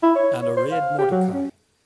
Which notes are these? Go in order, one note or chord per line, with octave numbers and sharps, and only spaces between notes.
E4
C#5
C#5
C5
F5
G4
F#3
C#4